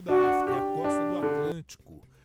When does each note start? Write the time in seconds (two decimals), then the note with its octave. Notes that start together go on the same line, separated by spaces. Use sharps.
0.08 D4 F#4
0.47 G4
0.84 D4
1.22 D3